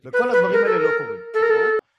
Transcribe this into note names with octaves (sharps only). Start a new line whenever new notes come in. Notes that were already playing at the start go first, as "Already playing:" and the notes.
B4
B4
A#4
A4
A#4
A4
A#4
A4